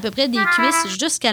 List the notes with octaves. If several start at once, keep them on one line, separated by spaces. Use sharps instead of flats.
G4
F4
E4
E4